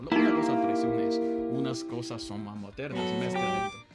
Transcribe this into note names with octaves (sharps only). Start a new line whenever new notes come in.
A#3 D#4 E4 G4 A#5
F#3 B3 F#4 A4
G4 D6